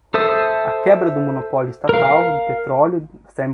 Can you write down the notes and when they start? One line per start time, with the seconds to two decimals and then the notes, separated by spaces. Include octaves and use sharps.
0.14 A4 C5 E5 D#6
1.89 A#4 F5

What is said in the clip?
a quebra do monopólio estatal do petróleo,